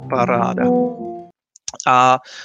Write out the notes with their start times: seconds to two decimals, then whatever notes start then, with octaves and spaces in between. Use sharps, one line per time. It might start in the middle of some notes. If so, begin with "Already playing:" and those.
Already playing: C2
0.15 F#3
0.35 F#3
0.56 E2 B3
0.77 A#3
0.98 F3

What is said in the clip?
paráda. A,